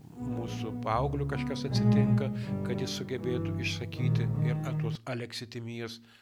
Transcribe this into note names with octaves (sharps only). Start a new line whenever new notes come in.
A#1 G#2 B3
C#2 C#3
B3
B1 A#2 G#3
G1 G2 G3
G1 G2 E3
A#1 G#2 D#3
D#3